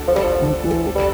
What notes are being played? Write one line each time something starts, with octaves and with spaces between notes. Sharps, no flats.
F3
G3
F3
G3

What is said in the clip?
उनको